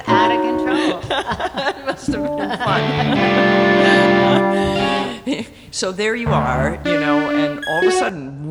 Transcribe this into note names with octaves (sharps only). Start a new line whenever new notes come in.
D#4 E4 F#4 C#5 D#5
D4
D2 A3
C3 G3 A3 D4 F4
G#4 F5
D2
D4
G#6
F#4